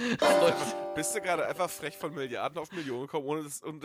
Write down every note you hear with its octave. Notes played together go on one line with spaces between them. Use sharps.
G3 D4 F4 D#5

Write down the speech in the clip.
Du einfach, bist du gerade einfach frech von Milliarden auf Millionen gekommen ohne das, und